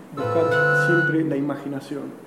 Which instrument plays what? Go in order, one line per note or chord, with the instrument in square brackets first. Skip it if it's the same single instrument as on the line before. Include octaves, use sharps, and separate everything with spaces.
[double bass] A2 [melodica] C4 F4 E6 [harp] A4 B4
[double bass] D3 [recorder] F#6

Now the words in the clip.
buscar siempre la imaginación.